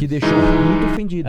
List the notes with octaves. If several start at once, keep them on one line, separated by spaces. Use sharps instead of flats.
F#2 E3 G#3 D#4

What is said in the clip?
Que deixou o Kim muito ofendido.